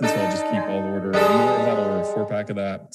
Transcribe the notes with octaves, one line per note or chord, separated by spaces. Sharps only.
D4 D#4 A4
G3 G#3 A4